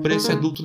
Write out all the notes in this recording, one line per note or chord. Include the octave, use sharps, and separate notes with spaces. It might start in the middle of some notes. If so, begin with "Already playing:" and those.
Already playing: D#4
G#3
A#3
C#3 G#3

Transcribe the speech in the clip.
por esse adulto